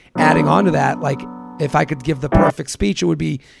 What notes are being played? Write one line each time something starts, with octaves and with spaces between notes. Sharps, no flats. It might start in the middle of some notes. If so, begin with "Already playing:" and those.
F#3 B3 D4 A4
E3 G3 D4